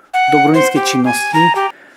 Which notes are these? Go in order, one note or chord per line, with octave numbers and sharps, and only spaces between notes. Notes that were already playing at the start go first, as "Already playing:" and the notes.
F#5
C5
G4
G#5
A#5
G4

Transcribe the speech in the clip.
dobrovoľníckej činnosti,